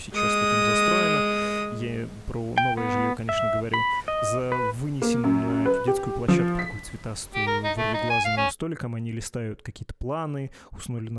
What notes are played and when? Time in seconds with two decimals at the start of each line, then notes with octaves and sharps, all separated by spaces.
0.14 G#3 D#6
2.58 G5
2.77 B3
3.29 E5
3.74 B5
4.08 D#5
4.52 B4
5.02 A#3
5.24 F#2
5.65 B4
5.87 G4
6.28 F3
6.59 B6
7.35 G4
7.47 A#4
7.64 D#4
7.77 A3
7.94 D#4
8.10 G#5
8.25 F5
8.37 C#4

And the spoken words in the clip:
сейчас таким застроено. Я про новое жилье, конечно, говорю. За вынесенным на эту детскую площадку такую цветастую, вырвиглазную столиком они листают какие-то планы, Хуснулин